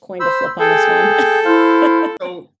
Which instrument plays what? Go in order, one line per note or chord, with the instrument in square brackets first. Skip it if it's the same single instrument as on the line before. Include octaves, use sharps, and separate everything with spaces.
[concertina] C5 B5 E6
[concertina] G#4 G5 [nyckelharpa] A4
[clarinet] E4 [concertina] C5 F5